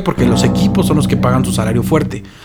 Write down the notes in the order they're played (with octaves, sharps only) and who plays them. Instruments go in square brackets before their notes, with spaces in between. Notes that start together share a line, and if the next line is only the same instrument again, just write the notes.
[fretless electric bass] B1 G2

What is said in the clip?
Porque los equipos son los que pagan su salario fuerte.